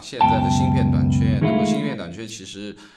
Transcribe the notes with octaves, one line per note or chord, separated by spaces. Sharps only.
C#2 F#2 B2 G5 A5
D#3 G#3 A3 B3 E4 F4